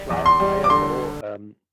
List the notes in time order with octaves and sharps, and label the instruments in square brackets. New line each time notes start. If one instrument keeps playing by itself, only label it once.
[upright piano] E2
C6
G3
D6
D3 C6